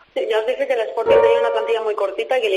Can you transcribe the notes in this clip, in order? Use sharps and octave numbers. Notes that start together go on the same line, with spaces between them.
A#4 C#5 D5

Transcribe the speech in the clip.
Sí, ya os dije que el Sporting tenía una plantilla muy cortita y que le